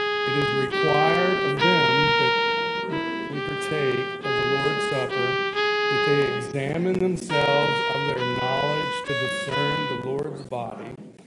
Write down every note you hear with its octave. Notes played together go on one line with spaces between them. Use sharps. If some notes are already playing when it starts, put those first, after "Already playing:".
Already playing: G#4
G4
A#4
E4
G4
G#4
G4
G#4
A#4
B4
C#5
B4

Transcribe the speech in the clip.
It is required of them that we partake of the Lord's Supper that they examine themselves of their knowledge to discern the Lord's body,